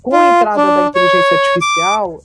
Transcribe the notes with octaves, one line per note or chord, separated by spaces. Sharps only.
F4
D4
C#5
D6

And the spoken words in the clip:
com a entrada da inteligência artificial